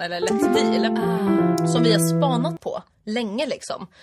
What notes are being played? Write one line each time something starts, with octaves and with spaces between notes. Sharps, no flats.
A4
A3 G4
D4 F4
B3
A3 A4
F3 G4
G3
E4
F3 F4
E3
E4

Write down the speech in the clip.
eller Let's Deal. Ah. Som vi har spanat på länge liksom.